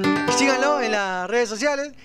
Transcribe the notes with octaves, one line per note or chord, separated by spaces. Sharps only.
D4
G4
B3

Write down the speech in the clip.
mm, síganlo en las redes sociales.